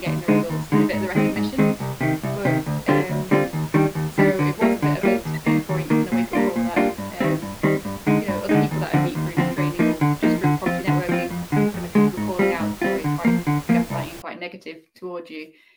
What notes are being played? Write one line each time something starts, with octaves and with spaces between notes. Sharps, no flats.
D#2
D3 G#3 D#4
D#2
D3 G#3 D#4
G#2
D#3 G#3 C4 D#4
G#2
D#3 G#3 C4 D#4
C2
C3 D#3
C2
C3 D#3
D2
D3 G3 C4 F4
D2
D3 G3 C4 F4
D#2
D#3 G3 D4
D#2
D#3 G3 D4
D3
G3 A#3 F4
D3
G3 A#3 F4
D#2
D#3 A#3
D#2
D#3 A#3
A#2
G3 A#3 D4 F4
A#2
G3 A#3 D4 F4
G2
D#3 G3 C4
G2
D#3 G3 C4
G2
D3 G#3 D#4
G2
D3 G#3 D#4
D#2
D3 F3 C4
D#2
D3 F3 C4
D3
F3 A#3 D#4
D3
F3 A#3 D#4
D3
F3 C4 F4
D3
F3 C4 F4
F2
D3 G#3
F2
D3 G#3
G#2
G3 C4 F4
G#2
G3 C4 F4
D3
F3 A#3
D3
F3 A#3
C2